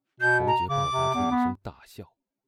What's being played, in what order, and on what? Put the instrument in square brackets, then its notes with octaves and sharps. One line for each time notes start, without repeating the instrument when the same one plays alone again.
[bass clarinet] B2 [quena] G6
[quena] A#5
[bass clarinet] C#3 [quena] D6
[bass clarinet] C3
E2
B3